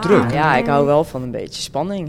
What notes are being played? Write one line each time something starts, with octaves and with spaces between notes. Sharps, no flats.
B3
A#2
D#3
D#3
A#3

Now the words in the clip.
druk. Ja, ik hou wel van een beetje spanning.